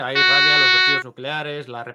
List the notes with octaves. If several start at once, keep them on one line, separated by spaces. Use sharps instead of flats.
F#4